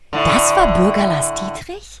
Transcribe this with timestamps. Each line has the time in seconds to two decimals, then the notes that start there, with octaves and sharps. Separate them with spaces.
0.13 A2 D3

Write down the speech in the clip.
Das war Bürger Lars Dietrich?